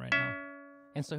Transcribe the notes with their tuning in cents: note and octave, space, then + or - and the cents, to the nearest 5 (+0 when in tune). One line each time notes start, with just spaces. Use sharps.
C#4 +30 E5 +0